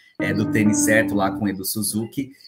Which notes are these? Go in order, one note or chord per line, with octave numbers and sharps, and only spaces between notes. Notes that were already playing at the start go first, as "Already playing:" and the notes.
G#2 D#3 G3 B3 D#4
D4
D#4
B2 G3 B3 D4